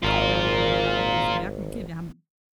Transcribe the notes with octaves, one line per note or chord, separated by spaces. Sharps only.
G#1 F4 A#4